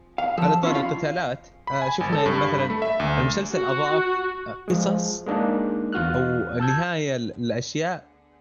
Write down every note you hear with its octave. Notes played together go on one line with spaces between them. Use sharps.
F5
F3 A4
C#4 E4 F4
F5
B5
G#5
G#1
A4
G2
G2
B5
A3
E5
D2
F#4
F3 G#3
G#3 A#3 D4 D#4
E2 F4 F#4 F6 F#6
A5 E6 G6 G#6